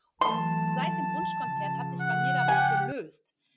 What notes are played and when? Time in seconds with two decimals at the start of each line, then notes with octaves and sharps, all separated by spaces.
0.21 E3 F#3 A3 A5 C6
1.42 C#3 F3
2.00 F#5
2.48 G4 G#5